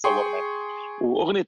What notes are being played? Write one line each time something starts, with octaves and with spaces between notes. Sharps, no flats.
G#4 G5 C6 C#6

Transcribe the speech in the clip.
صورناه. وأغنية